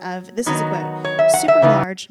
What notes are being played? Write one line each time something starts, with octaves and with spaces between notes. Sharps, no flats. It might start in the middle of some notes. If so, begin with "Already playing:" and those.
Already playing: F#3
D#3 F#3 B3 D#4
C#5
E5
F#5
E5
C#3 E3 B3 D#4